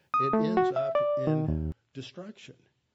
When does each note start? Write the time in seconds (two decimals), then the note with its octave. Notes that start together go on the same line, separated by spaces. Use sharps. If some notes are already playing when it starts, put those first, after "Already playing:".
0.14 D#6
0.33 A3
0.57 F#4
0.76 E5
0.95 D5
1.27 D#3
1.48 D#2